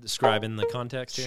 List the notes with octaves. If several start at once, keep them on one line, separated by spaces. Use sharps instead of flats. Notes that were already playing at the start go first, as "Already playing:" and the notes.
G#4 C#5 E5 G5 A#5
A#4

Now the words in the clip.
describing the context here?